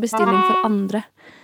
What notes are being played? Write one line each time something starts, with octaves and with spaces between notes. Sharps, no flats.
A3
F4
A#3
F#4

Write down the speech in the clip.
bestilling for andre.